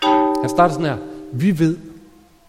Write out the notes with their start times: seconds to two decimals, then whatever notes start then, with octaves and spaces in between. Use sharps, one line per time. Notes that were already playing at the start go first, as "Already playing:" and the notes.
0.02 D#4 G4 C#5 G5 A5 B5